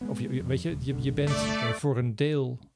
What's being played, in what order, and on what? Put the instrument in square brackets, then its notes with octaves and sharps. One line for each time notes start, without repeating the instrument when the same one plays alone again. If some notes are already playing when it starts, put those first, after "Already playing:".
[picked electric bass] G#3 A#3 B3
F2
D#1 D2
G1 C2 D3
[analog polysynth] A3 D5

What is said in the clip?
Of je, weet je, je, je bent uh, voor een deel,